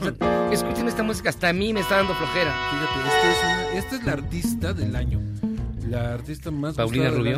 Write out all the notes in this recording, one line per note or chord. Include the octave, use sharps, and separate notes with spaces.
F3 A#3 G#4 C5 D5
F#4 B4 E5
A4 F#5 A#6
C#3
F#1
A#3
F2
G#2
C2
G#2
A3
A#1
G1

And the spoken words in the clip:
O sea, escuchen esta música, hasta a mí me está dando flojera. Fíjate, esto es una, esta es la artista del año. La artista más ¿Paulina Rubio?